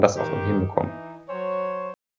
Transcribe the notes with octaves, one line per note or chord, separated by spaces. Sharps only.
D#3 G4
E3 D#4
F#3 C5 C#5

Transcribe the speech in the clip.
das auch irgendwie hinbekommen.